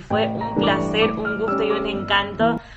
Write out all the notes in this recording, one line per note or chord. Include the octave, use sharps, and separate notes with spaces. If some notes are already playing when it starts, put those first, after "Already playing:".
A1 G5
A#5
G2 E3 A3 D4
D6
C#6
A2 D6
F6
G3 C#4 E6
D6
G1
E3 A#3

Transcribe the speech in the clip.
Fue un placer, un gusto y un encanto